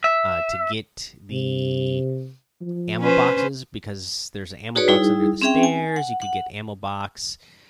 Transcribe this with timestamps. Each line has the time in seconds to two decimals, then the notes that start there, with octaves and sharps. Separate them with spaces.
0.04 E5
1.31 C3
2.61 F3
3.00 C#4 B4 C5
4.75 D#4 F#4 G#4 B4 C#5 D5
4.88 G3 D#4 E4 G#4
5.41 C4 C#4 G#4 E5 G5
5.63 G#5
5.96 F#5
6.22 F#5